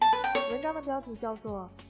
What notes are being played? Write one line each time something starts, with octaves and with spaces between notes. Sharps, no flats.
A5
B4
G5
C#5